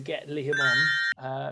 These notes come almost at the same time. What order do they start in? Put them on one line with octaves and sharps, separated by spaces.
G6 A6 F6 A#6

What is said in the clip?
get Liam on uh,